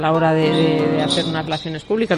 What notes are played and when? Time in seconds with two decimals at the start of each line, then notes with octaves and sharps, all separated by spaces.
0.14 A#4
0.42 C#3 F3 G3
0.78 F2 A#2 B3